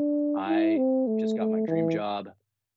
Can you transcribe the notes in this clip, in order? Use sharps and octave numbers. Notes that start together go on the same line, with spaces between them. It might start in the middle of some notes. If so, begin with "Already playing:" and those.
Already playing: D4
E4
C4
A3
A3
E3